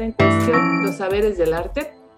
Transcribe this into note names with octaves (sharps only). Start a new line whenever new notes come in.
G2 E3 A3
F3 C#4 A5 C#6 E6 A#6 D7